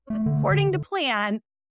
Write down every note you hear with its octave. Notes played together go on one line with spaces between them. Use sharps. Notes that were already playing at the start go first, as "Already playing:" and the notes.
A3
D3
D3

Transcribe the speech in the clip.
according to plan